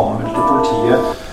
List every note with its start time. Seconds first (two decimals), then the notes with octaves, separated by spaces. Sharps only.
0.24 E4
0.34 D4
0.44 A#3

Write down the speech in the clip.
anmeldte politiet